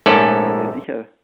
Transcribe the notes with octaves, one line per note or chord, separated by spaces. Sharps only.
A#1 G#2 A3 C#4 A4 D5